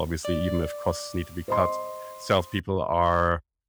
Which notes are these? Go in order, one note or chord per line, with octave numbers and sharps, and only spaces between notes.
D5
C5 D#5 C6